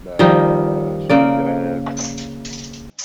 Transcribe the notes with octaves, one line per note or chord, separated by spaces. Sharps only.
D#3 F3 G3 D#4
C#3 A#3 D5